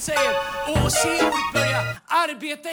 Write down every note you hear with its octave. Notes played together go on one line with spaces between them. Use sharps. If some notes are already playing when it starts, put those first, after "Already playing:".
C#5 A5 D#6 F#6
G1 D#2 B2 D3 G3
A#4 D#5 F5 F#5
A3 D#4 E4 G#4 B4 F5
A#5 C#6 D#6
A#2 D#5 F6 B6 D#7